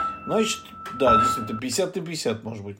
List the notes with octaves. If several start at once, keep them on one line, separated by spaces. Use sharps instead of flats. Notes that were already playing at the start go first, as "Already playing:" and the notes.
Already playing: E6
E6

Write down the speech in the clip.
значит, да, действительно, 50 на 50 может быть.